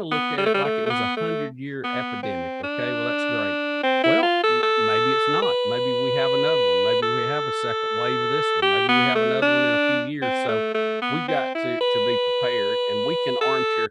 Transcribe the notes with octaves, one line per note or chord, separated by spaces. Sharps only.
B3
G3
A3
G3
A3
A3
B3
A3
B3
C4
D4
C4
E4
F4
A4
A4
B4
A4
G4
B3
A3
D4
C4
A3
A3
B3
C4
E4
B4
A4